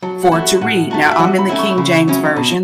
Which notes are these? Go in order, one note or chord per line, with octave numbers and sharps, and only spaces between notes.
F#3 A5
F#5
A3 E4
F#4
A2 F#5
A3 F#4 A5
F#5
E5
F#3 F#5
B5
A3 C#4 E4
C#6
C#3 B5
F#3 C#4 E4
B2 A5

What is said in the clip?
for to read. Now i'm in the king james version.